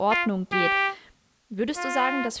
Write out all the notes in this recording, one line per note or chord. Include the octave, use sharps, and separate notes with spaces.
F4
G4
F4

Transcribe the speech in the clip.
Ordnung geht. Würdest du sagen, dass